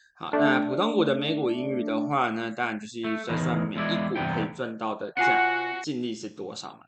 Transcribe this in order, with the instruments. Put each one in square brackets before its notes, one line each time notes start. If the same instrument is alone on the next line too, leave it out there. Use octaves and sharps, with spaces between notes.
[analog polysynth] A3 D4
[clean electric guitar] A3
E2 A2 D#3 E3
E2 G#3 E4 D5
E2 G2 C3 B3 G5
[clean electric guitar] C3 F4 G#5 [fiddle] F#4 [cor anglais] F#5 [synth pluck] C7 C#7